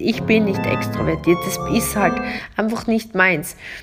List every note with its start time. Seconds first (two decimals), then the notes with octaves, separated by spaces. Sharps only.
0.12 F2 G#2 C#3
0.54 A2 G#3 B3 A5
0.93 D2 E3 C6
1.26 A#1 D3 F3 C#6
1.59 C#2 D6
1.96 G#3 A3 B3 C5